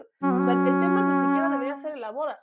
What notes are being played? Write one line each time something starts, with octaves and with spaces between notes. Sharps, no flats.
F#3 C#4
B3
C#4